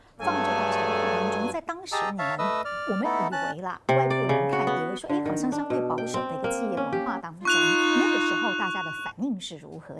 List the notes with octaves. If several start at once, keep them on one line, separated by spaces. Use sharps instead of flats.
G2 F#3 A3 G#4 A4 G#5
G4 G#4 D#5 A5 A#5 E6
C#5 E5 F5 A5
A3 B4 D#5 E6
D5 F6
A3 B3 D#4 E4 A4
C#4 A5 F#6
C3
D5
C#3
F#4
B3
D3
D#3
D4
B2
G5
C4
A#3
C#4
G4
D#4 F4 C#6 F#6 F7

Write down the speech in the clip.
放置到产品当中，在当时你们我们以为啦，外部人看以为说，哎，好像相对保守的一个企业文化当中，那个时候大家的反应是如何？